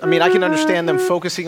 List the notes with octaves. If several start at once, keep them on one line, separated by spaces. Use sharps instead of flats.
F#4
F#4
D#4
F#4